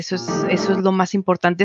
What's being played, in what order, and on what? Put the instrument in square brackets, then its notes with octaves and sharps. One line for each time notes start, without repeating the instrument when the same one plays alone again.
[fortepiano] A#2
[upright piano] F3 [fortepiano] A3 D#4 G4
[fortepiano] A#2 [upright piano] G3
[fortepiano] A3 D#4 G4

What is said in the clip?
Eso es, eso es lo más importante.